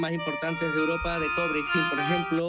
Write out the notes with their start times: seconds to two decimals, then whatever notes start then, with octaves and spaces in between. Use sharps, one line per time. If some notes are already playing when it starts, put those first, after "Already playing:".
Already playing: A#5 A#6
0.18 D5
0.48 A#4 D6 D7
0.78 D#6 D#7
1.07 F4
1.17 D#6 D#7
1.27 D#6 D#7
1.37 D6 D7
1.67 F4 F6 F7
1.82 D#6 D#7
1.97 G4 D6 D7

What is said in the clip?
más importantes de Europa de cobre y zinc, por ejemplo,